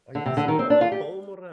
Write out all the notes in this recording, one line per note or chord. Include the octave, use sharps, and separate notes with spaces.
D3
C3
D3
D#3
C4
D4
F4
G4